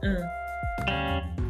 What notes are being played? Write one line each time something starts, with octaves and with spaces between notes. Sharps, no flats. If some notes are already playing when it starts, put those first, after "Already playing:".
F5
G3 C#4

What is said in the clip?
うん。